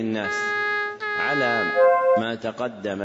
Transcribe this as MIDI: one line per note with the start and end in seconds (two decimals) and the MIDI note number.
0.24 0.95 68
1.02 1.87 68
1.74 2.16 72
1.74 2.16 77